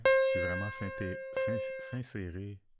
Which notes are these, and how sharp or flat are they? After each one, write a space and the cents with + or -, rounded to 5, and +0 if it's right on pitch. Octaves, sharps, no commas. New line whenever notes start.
C5 +25
C5 +15